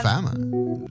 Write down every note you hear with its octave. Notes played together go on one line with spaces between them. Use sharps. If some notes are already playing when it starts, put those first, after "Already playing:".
Already playing: B2
A#2 B3
F#4
E4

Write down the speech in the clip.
femmes, hein,